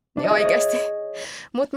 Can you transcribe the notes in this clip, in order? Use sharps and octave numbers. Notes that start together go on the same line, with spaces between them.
D4
D#5
G#4
D#5
C#5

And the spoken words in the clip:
niin oikeasti. Mutta